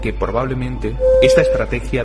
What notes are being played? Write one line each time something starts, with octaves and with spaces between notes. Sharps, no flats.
C5